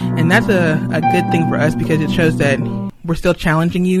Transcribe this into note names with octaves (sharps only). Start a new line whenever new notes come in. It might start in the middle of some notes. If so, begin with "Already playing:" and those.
Already playing: B1
A#2
G3
B1
B1
A#2
G5
G3
B1 G5
B1
A#2
G3
B1
B1
A#2
G3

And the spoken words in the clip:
And that's a, a good thing for us because it shows that we're still challenging you.